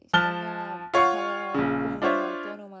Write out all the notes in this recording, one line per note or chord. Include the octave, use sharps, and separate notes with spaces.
F3 A5 F6 F#6 A6 G7
F4 C#5 F5 F#5 C#6
A#1 C#3
D4 F4 C5 C#5 E5